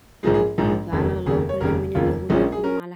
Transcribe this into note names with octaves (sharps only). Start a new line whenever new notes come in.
A#1 G#2 F3 G#3 G#4
G#4
A#1 G#2 F3 G#3
F1 D#2 C#3
F1 D#2 C#3 G#4
C#5
F1 D#2 C#3 A#4
F1 D#2 C#3 F4
A#1 A#2 F3 G#3 C#4 G#4
G#4
C#4 A#4